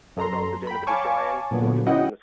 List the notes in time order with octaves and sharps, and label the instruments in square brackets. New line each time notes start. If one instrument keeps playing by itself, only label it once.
[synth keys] F#2 A4 A#5 C6
G5 B5
C#5 F5 G#5 A5 C#6 D6
A#2 D3 F#3 B3
C#4 E4 F#4 D#5 F#5 G5